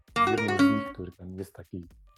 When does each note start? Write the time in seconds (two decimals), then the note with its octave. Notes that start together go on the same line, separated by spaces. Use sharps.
0.16 A#3
0.27 F#4
0.38 A#4
0.48 F#4
0.59 C#4